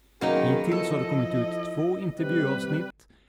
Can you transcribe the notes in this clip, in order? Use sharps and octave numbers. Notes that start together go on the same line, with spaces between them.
F#2 D#3 A#3 B3 D#4 G#4
F3 E4 A4 D#5
C3 G3 B4